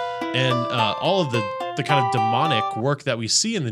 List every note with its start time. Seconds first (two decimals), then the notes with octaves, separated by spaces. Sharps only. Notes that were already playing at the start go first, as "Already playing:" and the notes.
Already playing: B4 F5
0.21 E4
0.50 D5
0.78 C5 A5
1.05 C5
1.34 C5
1.60 F4
1.89 G4 B5
2.17 G4
2.45 D5